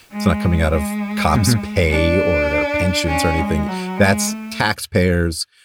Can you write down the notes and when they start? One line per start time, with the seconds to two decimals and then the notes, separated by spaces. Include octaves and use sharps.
0.12 G#3
0.70 G#3
1.90 D4
3.08 C#4
3.39 G#3
3.68 F#3
3.98 G#3
4.28 A3